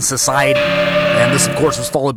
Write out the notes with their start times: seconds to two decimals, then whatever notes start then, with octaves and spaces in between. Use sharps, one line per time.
0.22 D5
0.55 C#3 F3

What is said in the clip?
society. And this, of course, was followed